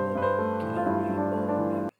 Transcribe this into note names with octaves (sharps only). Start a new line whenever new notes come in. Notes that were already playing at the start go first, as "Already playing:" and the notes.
Already playing: G2 C5
G2 B4
C5
A3
E3
F4
G2 E4
G2
D4
A3
D4
E3